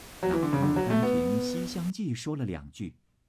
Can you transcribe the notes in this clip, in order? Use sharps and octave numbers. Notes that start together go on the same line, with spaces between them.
F#3
E3
D3
C#3
D3
F#3
A3
B3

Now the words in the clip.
那《牡丹亭》《西厢记》说了两句，